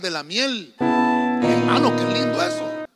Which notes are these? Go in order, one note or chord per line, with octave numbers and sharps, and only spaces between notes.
C#3 B3 E4 A5
A#2 D#3 D#4